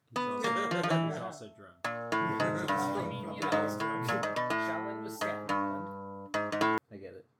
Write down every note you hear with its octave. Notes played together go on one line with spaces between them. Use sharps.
B3
A#3
F3
F3
E3
A#2
A2
G#2
G2
G2
G#2
A2
A#2
G#2
B2
A2
G#2
G2
G#2
G#2
A2